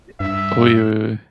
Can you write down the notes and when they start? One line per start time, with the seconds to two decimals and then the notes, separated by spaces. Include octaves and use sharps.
0.20 G2 E5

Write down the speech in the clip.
Uiuiui.